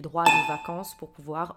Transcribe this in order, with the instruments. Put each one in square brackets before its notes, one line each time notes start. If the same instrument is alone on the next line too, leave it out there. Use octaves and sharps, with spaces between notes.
[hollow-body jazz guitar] A5 [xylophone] D#7 E7